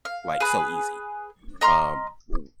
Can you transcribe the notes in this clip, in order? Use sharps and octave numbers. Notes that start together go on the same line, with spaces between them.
F5
G#4 B4
D#5 A#5 C6 F6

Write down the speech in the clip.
like so easy. Um